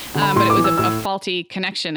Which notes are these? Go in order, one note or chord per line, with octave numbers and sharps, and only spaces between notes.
D3
B5
A2 C6
D6
E3
E6
A2 E6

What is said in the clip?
um, but it was a, a faulty connection.